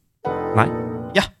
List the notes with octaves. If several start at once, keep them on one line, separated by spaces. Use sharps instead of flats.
F1 C4 D4 D#4 F4 A4 B4 F#5
A#2